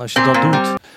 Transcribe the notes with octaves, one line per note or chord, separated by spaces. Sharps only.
A#2 C4
A#2
G3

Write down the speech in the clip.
als je dat doet,